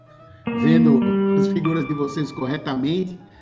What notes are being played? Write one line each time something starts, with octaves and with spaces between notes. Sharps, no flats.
A#3
G3
D6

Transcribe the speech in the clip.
vendo as figuras de vocês corretamente,